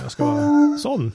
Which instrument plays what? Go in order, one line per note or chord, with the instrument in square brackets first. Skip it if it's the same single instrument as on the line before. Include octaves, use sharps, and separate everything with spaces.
[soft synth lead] D4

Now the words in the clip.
jag ska vara sån.